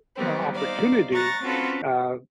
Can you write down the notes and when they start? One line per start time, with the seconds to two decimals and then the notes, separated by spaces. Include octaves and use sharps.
0.16 D#3 F#3 G3 B3 C4
0.55 D#4 C5 D5 F5
1.11 A#5 C#6 F#6 A6 A#6
1.44 C4 C#4 F4 F#4 A4 B4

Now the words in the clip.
uh, opportunity uh,